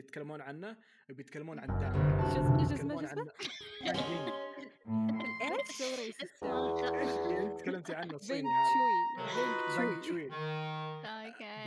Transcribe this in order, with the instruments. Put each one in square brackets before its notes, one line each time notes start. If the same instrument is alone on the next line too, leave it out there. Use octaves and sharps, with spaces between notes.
[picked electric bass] F#1 F#2
[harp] G1 C2
F#4 A5
[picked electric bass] F2 C3 E3
[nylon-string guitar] G#4
C4 F#5
[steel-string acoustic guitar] C#4 [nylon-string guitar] G4 D#5 [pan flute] C6
[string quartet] A2
C6
[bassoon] E2
[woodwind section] A#5
F2 C3 D#3 F#3
D#4 F4 F#4 B4 B5
D#3